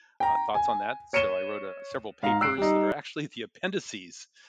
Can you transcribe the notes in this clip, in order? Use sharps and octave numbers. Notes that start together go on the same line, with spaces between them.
G5 A#5
G#5
C#5 C#7 D#7 E7 G7
G#2 F5 A#5
E6 F#6 C7 D7
G3 D#4